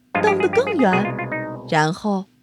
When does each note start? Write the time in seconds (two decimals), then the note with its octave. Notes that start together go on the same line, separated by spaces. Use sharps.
0.14 G2 F3 G#3 F4
0.27 G4
0.40 G#4
0.53 G4
0.67 G#4
0.79 G#4
0.92 C2 B2 G#3 G#4
1.05 F4
1.19 F4
1.32 D#4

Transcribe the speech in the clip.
瞪得更圆。然后